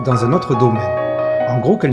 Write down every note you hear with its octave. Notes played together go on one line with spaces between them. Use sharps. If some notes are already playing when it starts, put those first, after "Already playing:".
Already playing: B2 C#6
B3 D#6
C#6
B2 G#5
D#5
D#4 C#5
D#5
B3 F#5